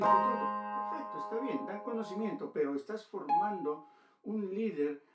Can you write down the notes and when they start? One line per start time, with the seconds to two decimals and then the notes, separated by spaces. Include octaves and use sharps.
0.01 G#3 C5 A#5
3.29 G#5